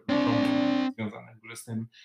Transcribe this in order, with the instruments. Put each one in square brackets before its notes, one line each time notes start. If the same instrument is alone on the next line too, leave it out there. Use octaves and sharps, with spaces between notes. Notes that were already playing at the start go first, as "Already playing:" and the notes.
[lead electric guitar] C4 D5 [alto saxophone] D4